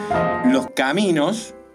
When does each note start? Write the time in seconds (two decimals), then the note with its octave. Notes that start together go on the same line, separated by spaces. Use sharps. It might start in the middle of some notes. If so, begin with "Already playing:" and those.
Already playing: G#3
0.10 F5
0.14 F3 D#5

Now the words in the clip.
Los caminos,